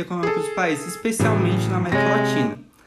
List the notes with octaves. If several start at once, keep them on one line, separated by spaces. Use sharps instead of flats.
G#4 A4
A2 C#3 E3 F#3
C3 G#3 C#5 A#6